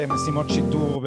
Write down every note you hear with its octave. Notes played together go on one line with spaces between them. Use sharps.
F1 D6
F2 C3 G3 A#3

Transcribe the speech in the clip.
אה, משימות שיטור ב...